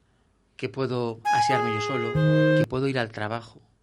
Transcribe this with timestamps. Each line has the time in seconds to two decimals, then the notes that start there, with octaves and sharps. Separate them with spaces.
1.25 G#5
1.50 G#4
2.15 D#3 C5